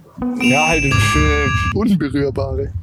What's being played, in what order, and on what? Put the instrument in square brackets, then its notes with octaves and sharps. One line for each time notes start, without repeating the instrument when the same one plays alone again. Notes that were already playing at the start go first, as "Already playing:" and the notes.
[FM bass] B3
[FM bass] B3 [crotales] D7 E7 F7
[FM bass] A1
[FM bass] G#2 [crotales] D6 G#6 F7
[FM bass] D2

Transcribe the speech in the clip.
Ja, halt für Unberührbare.